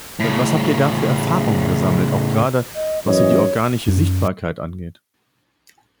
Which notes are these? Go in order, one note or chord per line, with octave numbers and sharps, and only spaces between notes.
A2 C#3
D#5
F#2 E3 C#5 D#5
F#2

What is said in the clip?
Äh, was habt ihr da für Erfahrungen gesammelt, auch gerade was so die organische Sichtbarkeit angeht?